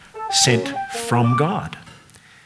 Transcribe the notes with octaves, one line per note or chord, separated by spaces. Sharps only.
A4
G5
F#2
C#4
G5
A#3
A#2
D6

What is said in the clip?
sent from God.